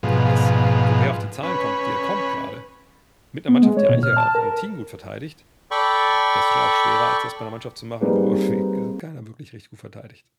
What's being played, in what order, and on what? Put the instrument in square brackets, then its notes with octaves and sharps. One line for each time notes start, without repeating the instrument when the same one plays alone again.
[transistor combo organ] G#2 B2 F3
C#4 B4
[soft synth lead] B3
G#3
C#5
A#2
F6
A5
A#4
[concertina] A4 D5 G5 B5 C#6
[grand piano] G3 A#3 C4 D#4 G#4 B4